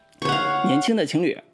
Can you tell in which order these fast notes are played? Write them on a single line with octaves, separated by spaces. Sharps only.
C#6 C#5 F#5 F5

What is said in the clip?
年轻的情侣，